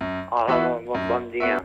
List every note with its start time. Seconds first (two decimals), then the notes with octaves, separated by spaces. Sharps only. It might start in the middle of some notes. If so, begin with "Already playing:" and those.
0.01 F#2
0.48 E3 B3 F#4 E5
0.95 F#2
1.40 B3 F#4 E5